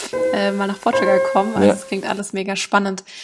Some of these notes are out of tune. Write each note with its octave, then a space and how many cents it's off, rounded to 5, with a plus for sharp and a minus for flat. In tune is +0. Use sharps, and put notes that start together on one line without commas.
C5 -40
C5 +40